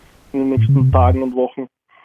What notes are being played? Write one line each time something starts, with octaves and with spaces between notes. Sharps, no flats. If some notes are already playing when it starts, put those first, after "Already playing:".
A2
C#3
C3
F2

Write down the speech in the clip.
in den nächsten Tagen und Wochen.